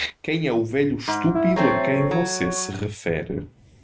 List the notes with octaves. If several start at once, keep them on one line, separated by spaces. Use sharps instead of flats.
G#2
E4
F#3 A3 C4 C#5
F#3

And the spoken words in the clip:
quem é o velho estúpido a quem você se refere?